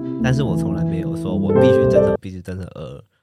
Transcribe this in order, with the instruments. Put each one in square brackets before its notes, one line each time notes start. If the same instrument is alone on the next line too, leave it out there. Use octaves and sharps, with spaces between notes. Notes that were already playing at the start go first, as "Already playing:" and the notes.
Already playing: [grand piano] C3 E4
D2
E3
E3
E3
G2
A4
C3 G4 C5
C2
A4 D5